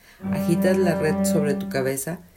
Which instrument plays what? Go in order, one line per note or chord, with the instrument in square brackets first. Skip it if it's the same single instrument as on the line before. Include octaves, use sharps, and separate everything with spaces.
[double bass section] F#2 G3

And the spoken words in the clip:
Agitas la red sobre tu cabeza